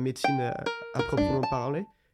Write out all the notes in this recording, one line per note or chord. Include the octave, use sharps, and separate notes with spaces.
G5
A#4
A#4
D4
A5